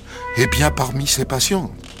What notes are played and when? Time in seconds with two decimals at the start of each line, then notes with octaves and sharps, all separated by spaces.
0.15 B4
0.48 D2